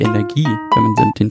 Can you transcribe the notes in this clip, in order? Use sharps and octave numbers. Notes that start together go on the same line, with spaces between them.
F4
D#4
B5
A5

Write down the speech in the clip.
Energie, wenn man den